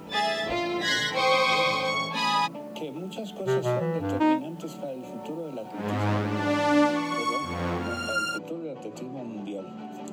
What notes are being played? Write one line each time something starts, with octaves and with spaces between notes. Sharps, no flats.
G#4 E5 A6
F4
C6 F#6 G#6 A#6 B6
C5 G5 C6 C#6 D#6
C#6
G#5 A5 B5 D#6
C3
B2
E3
G2
D#4
G#2
D4
C#6
F2
F6